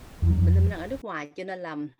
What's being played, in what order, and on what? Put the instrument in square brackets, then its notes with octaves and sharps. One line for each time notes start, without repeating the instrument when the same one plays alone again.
[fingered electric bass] E2
F#3
F2